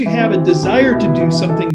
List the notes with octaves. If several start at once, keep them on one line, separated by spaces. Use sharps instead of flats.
E3
C4
G4
G4
C2
B2
E4
B3
E3
E3
A4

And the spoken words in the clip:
you have a desire to do something